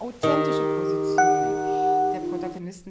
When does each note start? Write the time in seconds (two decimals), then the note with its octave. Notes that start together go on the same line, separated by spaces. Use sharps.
0.23 D#3 G4
1.18 F#5
2.21 F4